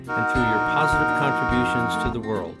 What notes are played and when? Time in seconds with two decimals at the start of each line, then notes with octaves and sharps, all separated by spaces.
0.08 D#4 F#4 A#4